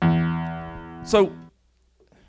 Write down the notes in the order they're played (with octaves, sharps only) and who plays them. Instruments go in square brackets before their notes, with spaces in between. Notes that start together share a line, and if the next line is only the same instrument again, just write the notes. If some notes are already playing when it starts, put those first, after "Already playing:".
[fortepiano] E2